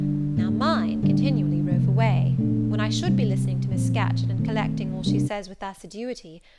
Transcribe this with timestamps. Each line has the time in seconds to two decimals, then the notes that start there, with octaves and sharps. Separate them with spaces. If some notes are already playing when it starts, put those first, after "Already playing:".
Already playing: D3 G3 D4
0.37 A2 A3 D4
1.03 D3 G3 D4
1.70 C3 F3 A#3
2.37 A#2 A3 D4
3.04 C3 G3 C4
3.71 A#2 F3 C4
4.38 D#3 A3 C4
5.06 C3 G3 A#3 D4